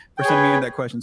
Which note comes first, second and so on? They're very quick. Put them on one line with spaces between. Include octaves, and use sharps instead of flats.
G5 C#5 G#4 B4